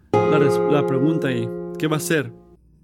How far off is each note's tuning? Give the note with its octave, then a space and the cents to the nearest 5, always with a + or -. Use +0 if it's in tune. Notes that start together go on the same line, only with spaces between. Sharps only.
F3 +0 G#4 +0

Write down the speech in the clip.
la, la pregunta ahí? ¿Qué va a ser?